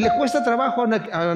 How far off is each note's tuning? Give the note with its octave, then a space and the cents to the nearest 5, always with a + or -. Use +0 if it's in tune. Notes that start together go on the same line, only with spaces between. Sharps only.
F5 +5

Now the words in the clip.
le cuesta trabajo a